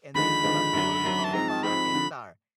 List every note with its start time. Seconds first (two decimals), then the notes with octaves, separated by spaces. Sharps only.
0.14 D#2 D3 F3 G#3 B5
0.43 D#2 D3 F3 G#3
0.73 F#2 D3 F#3
1.04 F#2 D3 F#3
1.24 A5
1.33 G#2 F3 G#3 C4 A#5
1.48 A5
1.63 G#2 F3 G#3 C4 B5
1.94 D3 F3